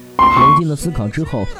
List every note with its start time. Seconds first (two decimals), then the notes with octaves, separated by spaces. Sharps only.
0.19 C6
0.37 C#6